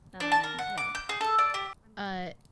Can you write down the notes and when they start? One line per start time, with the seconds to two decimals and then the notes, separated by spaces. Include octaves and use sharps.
0.20 D4
0.32 A5
0.44 A#4
0.59 F#5
0.78 D6
0.95 G6
1.09 G#4
1.21 A4
1.39 D5
1.54 G4